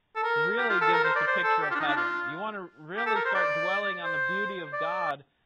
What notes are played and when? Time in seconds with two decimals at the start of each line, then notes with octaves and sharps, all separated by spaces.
0.16 A4
0.23 A#4
0.58 G4
0.70 F4
0.81 A4
0.93 A#4
1.04 C5
1.16 D5
1.27 C5
1.44 A4
1.62 G4
1.71 F4
1.75 D4
1.80 D#4
1.87 D4
1.97 F4
2.97 G4
3.07 A4
3.16 A#4
3.25 C5
3.35 D5
4.04 C5
4.73 D5